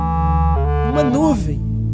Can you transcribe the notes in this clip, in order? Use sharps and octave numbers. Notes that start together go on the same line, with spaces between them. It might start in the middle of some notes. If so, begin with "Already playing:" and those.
Already playing: E3
C#3
D3
D3
D3
E3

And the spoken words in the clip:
numa nuvem,